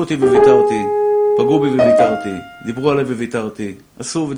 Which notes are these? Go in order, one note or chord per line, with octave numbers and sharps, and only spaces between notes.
G4
G#4
D#5
F5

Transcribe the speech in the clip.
אותי וויתרתי, פגעו בי וויתרתי, דיברו עליי וויתרתי, עשו